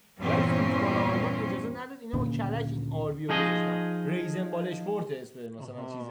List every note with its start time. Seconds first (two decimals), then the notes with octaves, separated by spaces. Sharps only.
0.19 E2 G2 A#2 E3 C4 C#4
2.13 D2 A#2 C#3 A#3
3.29 F3 D#4 G#4 D#5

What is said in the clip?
ولی فوتبال آلمان اجازه نداد اینا با کلک این آربی رو گذاشتن. رازن بال اشپورت اسم مثلا آها.